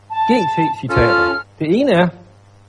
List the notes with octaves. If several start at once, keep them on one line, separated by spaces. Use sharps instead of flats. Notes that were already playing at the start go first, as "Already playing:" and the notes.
A5
C#4 F4 A4 F6